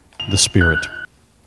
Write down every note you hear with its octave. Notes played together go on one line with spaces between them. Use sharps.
F7
F#6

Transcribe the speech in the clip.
the Spirit.